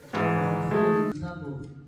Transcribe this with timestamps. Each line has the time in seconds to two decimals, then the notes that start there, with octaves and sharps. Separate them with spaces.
0.13 G#2 E3
0.71 G#3 A3